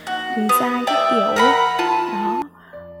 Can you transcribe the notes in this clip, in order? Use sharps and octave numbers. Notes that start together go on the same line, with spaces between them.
F#4
B3
D5 E5 G5
A#4 F#5 B5
F4 A5